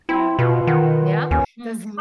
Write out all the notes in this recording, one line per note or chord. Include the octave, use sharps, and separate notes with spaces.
C4 E4
B2 F4 B4 C5
D#3 F#5
D#2 C#4 D5